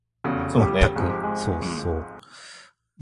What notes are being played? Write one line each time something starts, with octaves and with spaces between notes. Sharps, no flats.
F1 E2 C#3 F#4
G3 G4
G#1 G#2 F3 G#4
G4
G#3 G#4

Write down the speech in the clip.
そうね。全く。そうそう。